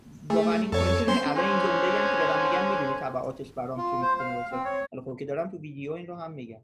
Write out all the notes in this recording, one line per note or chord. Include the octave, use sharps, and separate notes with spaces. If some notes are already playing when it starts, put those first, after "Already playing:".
A3 G#4
F2 A4 C#5
C#4 C5 C6
D3 C#4 C5
F4
C5
F5
C4
C#5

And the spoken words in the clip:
واقعا این کاری که الان این جمله هم که دارم میگم می‌دونی تبعاتش برام چه می‌تونه باشه. حالا خب که دارم تو ویدیو این رو هم میگم.